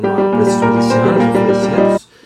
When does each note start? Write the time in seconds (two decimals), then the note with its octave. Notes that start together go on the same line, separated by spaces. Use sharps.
0.04 G3 G4
0.18 G3
0.32 A#2
0.47 G3
0.62 A#2 A#4
0.76 A#2
0.90 A#2 C5
1.05 G3
1.16 G3
1.19 A#2 A#3
1.35 G3
1.49 G3
1.63 G3
1.73 F4
1.78 G3 D#4